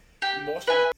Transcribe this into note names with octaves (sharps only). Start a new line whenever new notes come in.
G4
B4 E5 G#5